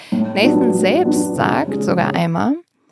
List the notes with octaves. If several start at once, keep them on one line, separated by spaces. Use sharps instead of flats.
A2
F#3 B3 D4 F#4
A2
F#3 B3 D4 F#4
C#3
G#3 C#4 G#4
C#3